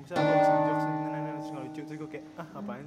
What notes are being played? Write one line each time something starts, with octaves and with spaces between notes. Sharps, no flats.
D#3 D4